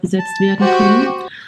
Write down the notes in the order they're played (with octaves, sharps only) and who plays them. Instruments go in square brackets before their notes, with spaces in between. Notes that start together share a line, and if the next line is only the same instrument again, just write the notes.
[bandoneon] A5
[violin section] F#4 [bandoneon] G4 [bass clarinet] C5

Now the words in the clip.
besetzt werden können,